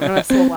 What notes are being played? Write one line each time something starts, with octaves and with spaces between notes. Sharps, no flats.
C4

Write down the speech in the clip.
De är så bra.